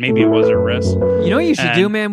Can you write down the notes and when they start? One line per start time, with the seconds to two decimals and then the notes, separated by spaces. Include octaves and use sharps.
0.08 A2 A4
0.19 A2 E4
0.31 A4
0.39 A3 B4
0.54 F#2
0.70 A3
0.85 F#2
1.00 F#2 B4
1.16 A3